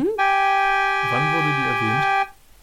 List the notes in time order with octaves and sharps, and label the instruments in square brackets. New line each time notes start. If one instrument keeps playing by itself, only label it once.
[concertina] G4 G5 G#5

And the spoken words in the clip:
Mhm. Wann wurde die erwähnt?